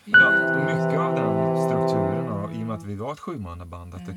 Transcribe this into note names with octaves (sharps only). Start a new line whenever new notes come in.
C3 E3 F#6